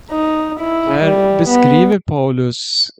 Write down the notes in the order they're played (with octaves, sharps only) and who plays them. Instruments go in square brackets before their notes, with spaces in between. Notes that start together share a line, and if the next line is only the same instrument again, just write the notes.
[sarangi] D#4
E4
G3
B3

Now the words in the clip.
Här beskriver Paulus